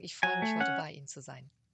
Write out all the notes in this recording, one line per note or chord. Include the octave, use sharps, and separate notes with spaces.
F#3 G#5
A3
C#4 F#5